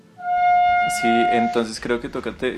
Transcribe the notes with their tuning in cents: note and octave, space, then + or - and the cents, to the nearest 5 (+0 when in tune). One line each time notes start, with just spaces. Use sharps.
F5 +35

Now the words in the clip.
Sí, entonces creo que toca,